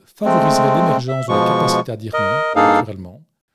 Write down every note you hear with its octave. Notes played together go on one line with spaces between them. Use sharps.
G#3 A3 C4
E5
B2 F3 G#3 C#6
A#4 D#5
G2 A#3 D#4 G#4 A4 F5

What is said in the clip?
favoriserait l'émergence de la capacité à dire non, naturellement,